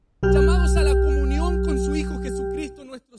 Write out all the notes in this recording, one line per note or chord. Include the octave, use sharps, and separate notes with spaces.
B1 F#3 G4 G5 F6 G6